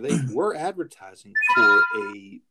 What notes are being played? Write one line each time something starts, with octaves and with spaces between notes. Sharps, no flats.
A6
D#7
B5
F6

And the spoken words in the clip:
they were advertising for a